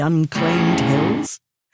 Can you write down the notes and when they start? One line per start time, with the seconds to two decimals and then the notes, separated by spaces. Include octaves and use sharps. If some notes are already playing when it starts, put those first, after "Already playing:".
0.35 A2 C#3